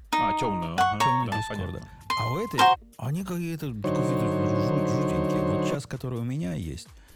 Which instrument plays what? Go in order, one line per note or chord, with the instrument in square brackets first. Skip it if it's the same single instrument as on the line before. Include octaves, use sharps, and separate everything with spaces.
[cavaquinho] D#4
F#5 C#6
C#5 A#5
A5
C6
F#4 G#4 C5 A#5
[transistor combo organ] D3 F#3 D#4 C5 C#5